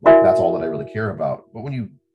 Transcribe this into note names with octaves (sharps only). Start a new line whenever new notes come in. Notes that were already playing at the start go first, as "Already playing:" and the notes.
E4 F#4 A#4 D5 E5 G#5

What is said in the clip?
Like, that's all that I really care about. But when you